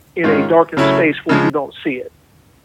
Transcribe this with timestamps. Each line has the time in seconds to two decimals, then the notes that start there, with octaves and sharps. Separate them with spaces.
0.24 G#2 D#3 G#3 C#4 F4
0.77 C#3 F#3 A3 C#4 E4
1.29 C#3 F3 G#3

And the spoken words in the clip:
in a darkened space where you don't see it,